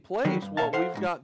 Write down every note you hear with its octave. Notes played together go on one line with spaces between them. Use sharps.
D3 D#3 F#3 G3
G2
A#2 E3 C#5 E5 F5 A5
A4 C5 F5 F#5
B1 G#2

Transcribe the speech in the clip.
place, what we've got